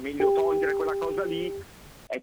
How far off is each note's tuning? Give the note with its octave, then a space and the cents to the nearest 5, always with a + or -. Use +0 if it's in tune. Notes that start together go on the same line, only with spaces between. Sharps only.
G4 +15